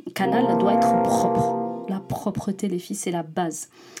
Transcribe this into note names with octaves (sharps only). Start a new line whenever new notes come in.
C3 E3 F3 A#3